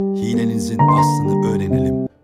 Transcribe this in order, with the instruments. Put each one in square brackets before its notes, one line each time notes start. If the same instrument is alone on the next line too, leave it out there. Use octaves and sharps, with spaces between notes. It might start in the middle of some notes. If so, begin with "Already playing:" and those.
Already playing: [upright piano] G3
A#3
D3 A#5
C6
A#5
G3
C3